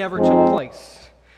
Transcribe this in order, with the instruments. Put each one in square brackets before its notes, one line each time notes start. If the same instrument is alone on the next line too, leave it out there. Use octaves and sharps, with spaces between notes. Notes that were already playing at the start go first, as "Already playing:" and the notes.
[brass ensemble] F2 F3 G#3 C4 D#4